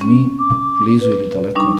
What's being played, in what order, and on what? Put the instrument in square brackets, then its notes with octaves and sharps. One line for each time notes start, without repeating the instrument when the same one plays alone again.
[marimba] C#4
[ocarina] D6
B4
[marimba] G3 D4 D#4 [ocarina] C#6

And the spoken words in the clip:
mi blizu ili daleko od